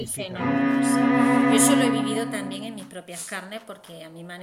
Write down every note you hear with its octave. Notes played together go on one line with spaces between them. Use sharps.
C#3 B3